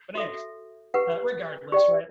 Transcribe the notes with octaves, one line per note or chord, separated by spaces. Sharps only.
F#4 A4 E5
G4 B4 F#5
G4 D5 G5